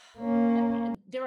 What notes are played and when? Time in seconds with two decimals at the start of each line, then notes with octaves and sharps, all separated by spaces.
0.19 A#3 C#4